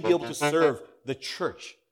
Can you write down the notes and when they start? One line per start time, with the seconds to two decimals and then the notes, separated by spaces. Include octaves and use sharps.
0.03 A2
0.22 A#2
0.42 D3
0.61 D3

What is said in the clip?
be able to serve the church,